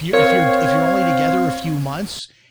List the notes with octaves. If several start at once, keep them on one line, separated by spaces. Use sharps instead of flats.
C4 A#4 C#5 F5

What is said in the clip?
you're if you're if you're only together a few months